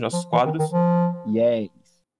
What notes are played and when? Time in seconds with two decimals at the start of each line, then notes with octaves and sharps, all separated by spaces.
0.13 F3
0.33 E3
0.46 D#3
0.59 D#3
0.72 F3